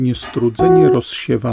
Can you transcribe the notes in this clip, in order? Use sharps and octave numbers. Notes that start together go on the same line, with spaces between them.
F#4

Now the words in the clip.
niestrudzenie rozsiewa